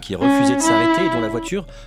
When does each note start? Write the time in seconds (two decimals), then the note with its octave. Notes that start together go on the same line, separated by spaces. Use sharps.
0.21 C#4
0.64 E4